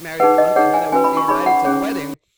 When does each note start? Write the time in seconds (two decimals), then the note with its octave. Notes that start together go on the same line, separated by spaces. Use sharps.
0.20 D#4 G#4 B4 F#5
0.38 D#5
0.56 D#4 G#4 C#5 F#5
0.74 G#5
0.92 C#4 F#4 B4 G#5
1.04 B5
1.17 C#6
1.28 D#4 G#4 C#5 B5
1.46 F#5
1.65 C#4 G#4 C#5